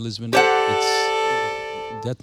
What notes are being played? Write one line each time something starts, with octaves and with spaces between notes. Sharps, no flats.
G4 A4 C5 D5 F#5